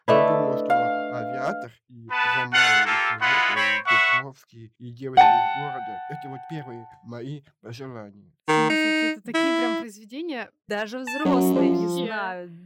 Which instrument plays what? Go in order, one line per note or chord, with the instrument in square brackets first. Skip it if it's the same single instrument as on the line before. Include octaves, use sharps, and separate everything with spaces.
[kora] A3 D4 E4 [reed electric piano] B4 D#5 E5
[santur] F5
[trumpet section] B3 B4 A5
A3 F4 A4 F5 F#5
A#3 F4 G4 A4
G#3 B3 E4 F4 F#5 B5
C4 C#5 B5
B4 E5 F#5 C#6
[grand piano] F#5 G5 A5
[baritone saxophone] D#3
D#4
E4
[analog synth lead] A5
[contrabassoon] F#2 [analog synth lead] F#3
[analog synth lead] F3